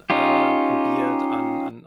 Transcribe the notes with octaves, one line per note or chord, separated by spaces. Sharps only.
C#4 D#4 F4 G4